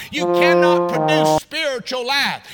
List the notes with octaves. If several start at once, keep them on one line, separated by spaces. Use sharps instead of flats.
F3
D#3